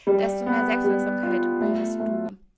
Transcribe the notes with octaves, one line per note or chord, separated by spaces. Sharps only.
G3
B3
G3
F4
A3
A3